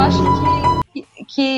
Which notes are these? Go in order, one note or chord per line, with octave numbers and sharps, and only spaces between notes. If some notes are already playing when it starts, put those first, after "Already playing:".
Already playing: F1 F2 C#3 B5
B5
B5
B5